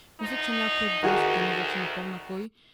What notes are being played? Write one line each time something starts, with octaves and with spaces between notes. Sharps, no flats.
E2 F3 D#4
D2 D#3 F#4 G#4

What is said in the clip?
Мисля, че някой от гостите ни, вече не помна кой,